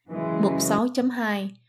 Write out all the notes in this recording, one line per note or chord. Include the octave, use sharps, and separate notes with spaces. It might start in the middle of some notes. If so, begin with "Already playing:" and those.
F#2 C#3 E3 G#3